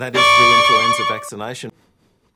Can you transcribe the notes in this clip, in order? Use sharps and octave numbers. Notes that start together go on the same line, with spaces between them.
D5 C#6